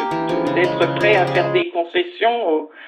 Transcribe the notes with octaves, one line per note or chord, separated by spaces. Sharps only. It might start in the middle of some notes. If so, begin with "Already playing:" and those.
Already playing: A#3 G4
E3
F3
C#3
G#3
C#3
F3 G#4
C#3 G4
G#4
G#3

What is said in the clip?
d'être de, prêts à faire des concessions aux,